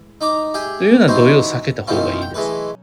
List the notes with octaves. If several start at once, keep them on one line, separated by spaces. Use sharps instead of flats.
D#4 A#5 D6
G4 G#4 E5 G5
E3 B3 C4 D#4 F#4 C5
B2 D#3 E3 C4 E4 F4
G5
E3 G#3 A3 B4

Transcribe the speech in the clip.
というような土曜を避けた方がいいです。